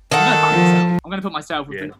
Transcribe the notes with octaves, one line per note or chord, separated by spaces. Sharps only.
D#3 A4 F#5
F3